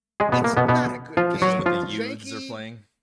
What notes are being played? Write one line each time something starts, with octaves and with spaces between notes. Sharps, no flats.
G#3 G#4
B2 B3
A#3
B2 B3
B2 B3
F3 F4
F#3 F#4
F3 F4